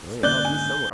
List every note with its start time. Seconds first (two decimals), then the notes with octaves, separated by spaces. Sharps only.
0.23 D3 A#3 C#4 D5 F#6 G6 G7
0.45 G#5